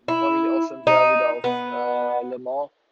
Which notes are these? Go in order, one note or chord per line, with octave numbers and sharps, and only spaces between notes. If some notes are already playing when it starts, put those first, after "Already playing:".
E4
D#4
B3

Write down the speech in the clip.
Freue mich auch schon sehr wieder auf äh, Le Mans